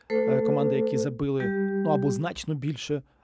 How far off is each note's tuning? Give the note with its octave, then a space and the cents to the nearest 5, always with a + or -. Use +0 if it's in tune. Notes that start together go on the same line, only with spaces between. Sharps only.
A3 +15 A4 +5 C5 -40
G3 +0 G4 +0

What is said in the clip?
е, команди, які забили ну або значно більше,